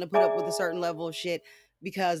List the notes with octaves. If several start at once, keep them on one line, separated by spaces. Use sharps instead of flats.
G#4 D5 E5 G#5 A#5 D6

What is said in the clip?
to put up with a certain level of shit because